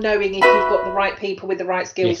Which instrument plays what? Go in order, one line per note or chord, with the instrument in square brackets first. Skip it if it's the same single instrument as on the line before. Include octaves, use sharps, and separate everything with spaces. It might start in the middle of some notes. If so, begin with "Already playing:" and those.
[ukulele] F#4 B4 E5 B5